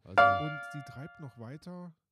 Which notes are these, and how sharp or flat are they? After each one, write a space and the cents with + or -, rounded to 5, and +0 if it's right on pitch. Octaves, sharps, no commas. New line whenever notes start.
D5 -30 F5 +0